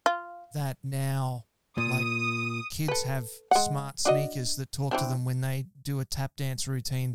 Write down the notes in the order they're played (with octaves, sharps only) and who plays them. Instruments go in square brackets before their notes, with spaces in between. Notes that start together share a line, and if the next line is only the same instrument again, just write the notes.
[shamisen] F4
[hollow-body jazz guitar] A#2 [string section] D#6
[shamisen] A4 B4
G#3 F#5
D4 F#4 D#5
E3 C4 D4